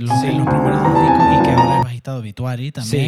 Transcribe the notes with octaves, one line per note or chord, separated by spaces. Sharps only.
C3 G#5
D#3
D2
G3
E2 A#5
A5
C3
G#5
F1 A5
F3
A#5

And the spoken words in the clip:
los- Sí. en los primeros dos discos y que ahora es bajista de Obituary también.